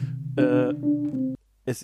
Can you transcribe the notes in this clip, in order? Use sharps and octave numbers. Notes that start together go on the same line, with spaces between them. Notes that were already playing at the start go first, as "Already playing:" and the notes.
Already playing: C3 D#3
D4
D4
C4